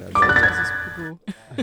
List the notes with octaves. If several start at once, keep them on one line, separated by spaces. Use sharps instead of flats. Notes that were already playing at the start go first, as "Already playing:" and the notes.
D6
A6
F#6
A6
G#6